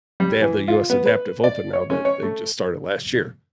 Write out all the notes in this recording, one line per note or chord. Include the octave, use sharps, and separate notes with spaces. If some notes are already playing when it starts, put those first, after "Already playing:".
G3
E3
F4
B3
B4
D5
C#5
C#4
C#5
A3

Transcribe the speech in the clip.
they have the U.S. Adaptive Open now that they just started last year.